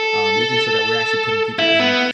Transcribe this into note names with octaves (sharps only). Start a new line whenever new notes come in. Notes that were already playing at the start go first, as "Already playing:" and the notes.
Already playing: A4
E4
B3